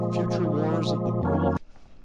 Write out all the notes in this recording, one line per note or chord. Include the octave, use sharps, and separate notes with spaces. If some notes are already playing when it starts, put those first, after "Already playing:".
Already playing: A#2 F3 G#3
F2 D#3 F#3 A#3 C#4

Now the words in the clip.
the future wars of the world